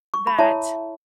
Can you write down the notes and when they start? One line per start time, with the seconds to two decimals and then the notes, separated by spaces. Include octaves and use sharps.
0.14 C#6
0.27 B5
0.39 E4 A4 C#5 E5 A5